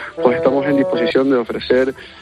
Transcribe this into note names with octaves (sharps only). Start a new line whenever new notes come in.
E3
F#3
E3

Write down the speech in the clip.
pues estamos en disposición de ofrecer